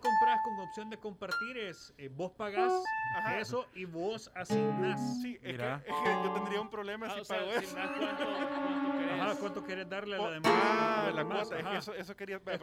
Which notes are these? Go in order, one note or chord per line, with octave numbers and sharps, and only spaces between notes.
A5
F6
F#4
A5
C#3 G#3 A4
F#4
B3
D3 A5 C6
F#3 G4 G#4
C#4 D4
A3 A#3 E4 F4 G#4 A4